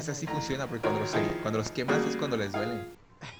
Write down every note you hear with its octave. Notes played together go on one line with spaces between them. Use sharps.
A1 A#5
G#1 C#2 D#4 F#4 A#4 C#5
D#3 F3 D#4 E4 G#4
C#3 G3 A3 A#3 F#4 G#4
F4 G#4 F5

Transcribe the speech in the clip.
Esa sí funciona porque cuando los, cuando los quemas es cuando les duele.